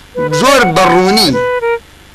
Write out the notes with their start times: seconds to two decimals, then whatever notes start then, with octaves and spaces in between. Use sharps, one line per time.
0.15 B4
0.31 B4
0.45 D5
0.60 F#5
0.74 F#5
1.27 C#5
1.32 B4
1.61 A#4